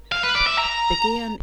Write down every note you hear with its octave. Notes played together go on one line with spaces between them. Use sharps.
F5
B4
D5
E5
A#5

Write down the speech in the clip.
Begehren